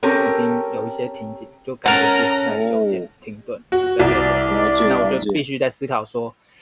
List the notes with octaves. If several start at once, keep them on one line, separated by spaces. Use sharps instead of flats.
C4 C#4 G4 A4 A#4
C#4 A4 A#4 F#5 A5 A#5
F#4
C2 D5